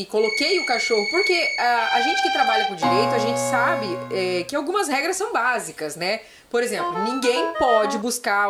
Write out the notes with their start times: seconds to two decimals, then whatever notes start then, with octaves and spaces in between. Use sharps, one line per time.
0.17 C#7
1.75 G5
2.83 B2 C#5 F5 G#5 C6
6.79 F4
6.94 A4
7.09 E6
7.23 B4
7.35 E4
7.55 D#5
7.67 D#5
7.83 C#4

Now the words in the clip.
e coloquei o cachorro, porque a, a, gente que trabalha com direito, a gente sabe é, que algumas regras são básicas, né? Por exemplo, ninguém pode buscar